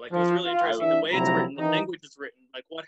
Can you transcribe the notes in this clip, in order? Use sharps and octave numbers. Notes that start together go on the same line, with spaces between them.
F3
F4
E3 D4 E4 E5
D2 C3 F3 F#3 E4 A#5
D#3 E3 D#4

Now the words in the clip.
Like it was really interesting the way it's written, the language is written, like what